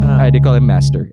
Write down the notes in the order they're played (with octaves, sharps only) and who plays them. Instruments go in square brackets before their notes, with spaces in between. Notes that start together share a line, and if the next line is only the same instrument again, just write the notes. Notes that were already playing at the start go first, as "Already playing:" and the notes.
Already playing: [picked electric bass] C#2 C#3 G#3